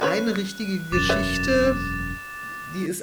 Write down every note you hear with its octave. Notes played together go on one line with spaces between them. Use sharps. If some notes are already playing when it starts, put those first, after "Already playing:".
C#4 B4 C#5 F#6
E1 F#2 D6 A6 E7
B4 C#5 E5